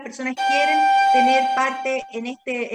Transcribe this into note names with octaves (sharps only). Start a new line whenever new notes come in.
G5